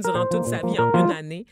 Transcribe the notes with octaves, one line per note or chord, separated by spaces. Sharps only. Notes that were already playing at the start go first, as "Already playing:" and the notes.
A#4
A#2 C5
F3 A#3
A#2
F3 A#3
A#2 A#4
F3 A#3 F4